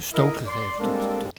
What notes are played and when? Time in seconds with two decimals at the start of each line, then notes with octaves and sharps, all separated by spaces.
0.13 E4 A#4 D#5
0.46 D5 C6
0.80 G3 G#3 A#3 C4 D4 A4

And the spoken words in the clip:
stoot gegeven tot, tot